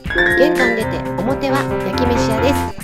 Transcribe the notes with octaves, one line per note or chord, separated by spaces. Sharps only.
G#6
F3 A6
G#6 A#6
F3
G3 A6 B6
C3
C3
G3
C3
G3
F2
C3
F2